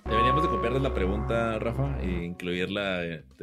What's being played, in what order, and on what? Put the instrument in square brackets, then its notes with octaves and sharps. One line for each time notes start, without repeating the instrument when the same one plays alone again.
[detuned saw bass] C2 [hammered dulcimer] F#4 C#5